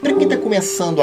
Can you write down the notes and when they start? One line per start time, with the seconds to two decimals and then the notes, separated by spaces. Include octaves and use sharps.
0.03 C#4
0.06 D#4
0.10 G4
0.13 G#4
0.17 F#3